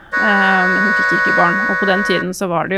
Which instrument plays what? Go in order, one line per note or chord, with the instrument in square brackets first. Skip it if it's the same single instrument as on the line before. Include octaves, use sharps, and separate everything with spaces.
[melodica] B4 C#5 D#5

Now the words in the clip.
eh, men hun fikk ikke barn. Og på den tiden så var det